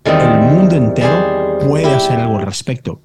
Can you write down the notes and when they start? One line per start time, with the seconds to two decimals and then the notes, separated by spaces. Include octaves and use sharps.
0.05 E2 D#3 G3 C4 D#5
1.01 G3 G4 G#4 C5
1.84 E4 G4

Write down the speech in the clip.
el mundo entero puede hacer algo al respecto.